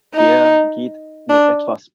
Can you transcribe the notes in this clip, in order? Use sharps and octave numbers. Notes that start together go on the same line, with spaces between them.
D#4
D4